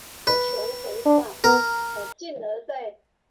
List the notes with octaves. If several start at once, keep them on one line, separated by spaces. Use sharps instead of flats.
B4
D4
B3 A#4